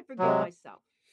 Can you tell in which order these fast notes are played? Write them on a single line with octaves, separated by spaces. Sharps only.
F#3 C3 G#3